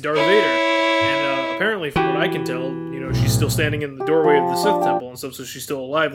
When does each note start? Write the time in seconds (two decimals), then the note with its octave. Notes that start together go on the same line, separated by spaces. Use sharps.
0.15 E4 C#5
1.96 E3 F#4 G4
3.07 B1 A2
4.00 G4
4.24 F3
4.63 D4
4.81 G5